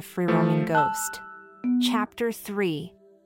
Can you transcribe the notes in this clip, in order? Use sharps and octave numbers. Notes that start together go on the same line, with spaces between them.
F3 A3
A5 E6 F#6
B3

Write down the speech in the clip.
free roaming ghost. Chapter 3